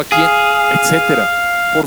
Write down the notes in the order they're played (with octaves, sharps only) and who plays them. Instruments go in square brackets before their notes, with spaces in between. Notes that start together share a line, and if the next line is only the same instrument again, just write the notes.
[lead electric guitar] G#4 [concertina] F5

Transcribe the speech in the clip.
a quien etcétera. Por